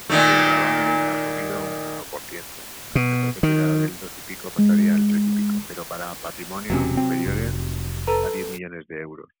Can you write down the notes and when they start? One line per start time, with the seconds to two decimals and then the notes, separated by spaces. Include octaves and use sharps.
0.09 A#2 D#3 A3
2.95 B2
3.43 D#3
4.59 G#3
6.70 E1 C3 F#3 C#4
6.97 C4
7.26 F1
8.07 A4 B4 A#5